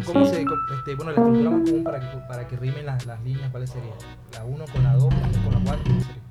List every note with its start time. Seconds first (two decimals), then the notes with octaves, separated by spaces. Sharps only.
0.16 C#4
0.47 E6
1.17 A#3
1.51 E4
1.86 E5
4.76 C3 E3
5.11 F3 A#3
5.24 D1 G#2
5.51 F#3 B3
5.68 D#3 C#4
5.85 B2 F3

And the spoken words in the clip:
¿Cómo, cómo sí. se, co- este, bueno, la estructura más común para que, para que rimen las, las líneas, ¿cuáles serían? ¿La 1 con la 2, la 3 con la 4? ¿Cómo sería?